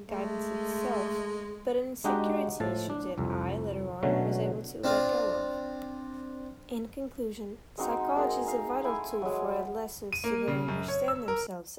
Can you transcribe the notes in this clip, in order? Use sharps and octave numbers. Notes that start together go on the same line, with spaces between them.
G#3 A3
G#3 D4 D#4 F#4 G4
A2 F3 A5
D4
C2 F2
B2 D3 F#3 A3 C#4
C4 D4 F4
G#3 C4 D#4 F#4
G#3 C4 G#4 A#4
D#4 F5
A3 E4 G#5
F#3 G#3
D#7
A#3
C#3
F#2
C#5
E6
A#4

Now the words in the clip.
guidance itself, but an insecurity issue that I, later on, was able to let go of. In conclusion, psychology is a vital tool for adolescents to better understand themselves